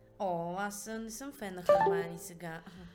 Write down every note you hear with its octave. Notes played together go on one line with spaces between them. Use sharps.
D5
G5
A5
G4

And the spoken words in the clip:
О, аз а, не съм фен на Хармани сега.